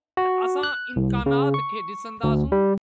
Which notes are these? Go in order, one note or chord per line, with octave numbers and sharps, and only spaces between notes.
F#4
F#6
C2
C#3
C#6
D2
G3